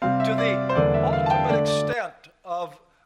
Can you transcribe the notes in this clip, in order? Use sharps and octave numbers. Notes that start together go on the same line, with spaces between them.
C3 G3 C4 F5
E5
D5
C5
E2 D3 G3 A#3 D4 D5
E5
F5
A5
G5
D3 A3 D4 D5
D5